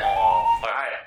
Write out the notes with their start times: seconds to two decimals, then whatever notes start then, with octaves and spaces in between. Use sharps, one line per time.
0.03 G5
0.17 A5
0.31 A#5
0.45 A#5